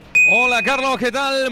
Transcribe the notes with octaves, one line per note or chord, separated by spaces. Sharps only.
D#7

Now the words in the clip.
Hola Carlos, ¿qué tal?